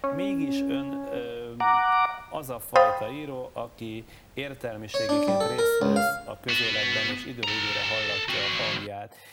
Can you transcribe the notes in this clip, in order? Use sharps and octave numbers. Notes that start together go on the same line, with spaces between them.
C#4
F#5 A#5 D6
C5 F5 G5 B5 D#6 A6
C#5
D4
G3
A4
A#4
C#2
F5
B3 F#4
A4 A#5
C4 F#4